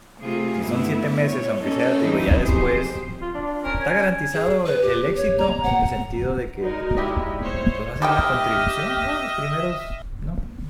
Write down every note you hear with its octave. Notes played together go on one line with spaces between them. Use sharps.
C3 A3 F4 G#4
G2 A3 B3 E4
C#5
A#3 C#4 D#4 A4
E3 F#3 G3 C4 D#4 E4
F2 B2 G4 G#4 C5
F4
D4
C#4 A#4
G#5
G#4
B4
G4
C#5
A#5
F#5
G#3 D#4 F#4 A#4 D5
G#3 E4 G4 D5 D#5
C5 C#5
G3 D#4 G4 D#5 E5 G5 F6